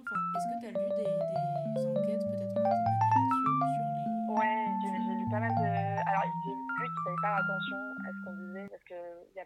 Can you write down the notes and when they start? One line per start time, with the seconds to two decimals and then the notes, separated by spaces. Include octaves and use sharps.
0.07 F6
0.15 F3 E6
0.35 F5
0.45 A#3
0.75 G3 D5
0.91 D5
1.05 E3 D5
1.21 E5
1.36 D3 F5
1.56 E5
1.66 A3
1.76 C5
1.96 G3 D5
2.26 A2
2.56 A3 D5
2.65 G5
2.71 F5
2.86 A2 G5
3.01 A5
3.11 A5
3.16 C4 A#5
3.31 E6
3.46 D3 D6
3.61 F5
3.77 A3
4.06 A3
4.37 A#3 A5
4.67 G3
4.97 A#3
5.27 A2
5.50 G5
5.57 E3 F5
5.77 G5
5.87 E3
5.98 A5
6.17 F3 A#5
6.47 C4
6.69 F6
6.78 E3 E6
6.97 D6
7.08 E3
7.18 E6
7.38 G3 F6
7.68 C4
7.98 G3
8.28 G3